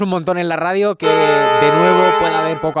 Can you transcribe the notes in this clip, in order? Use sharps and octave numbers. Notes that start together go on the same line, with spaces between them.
G#3 A4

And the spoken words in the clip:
un montón en la radio que de nuevo pueda haber poco